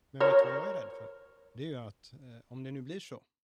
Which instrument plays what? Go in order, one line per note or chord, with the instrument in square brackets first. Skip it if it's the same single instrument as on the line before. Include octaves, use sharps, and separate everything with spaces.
[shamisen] A#4 C5 C#5